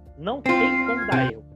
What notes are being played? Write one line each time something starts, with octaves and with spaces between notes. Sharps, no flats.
C4 F4 C7
F6
G#6
C3 G6